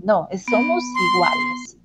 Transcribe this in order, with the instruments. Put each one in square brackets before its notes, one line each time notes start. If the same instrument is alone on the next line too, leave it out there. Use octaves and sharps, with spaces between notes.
[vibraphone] B3
[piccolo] C6